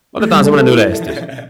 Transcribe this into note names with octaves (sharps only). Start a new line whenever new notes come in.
A3
G3
A4
A4
E4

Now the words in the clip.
otetaan semmoinen yleistys.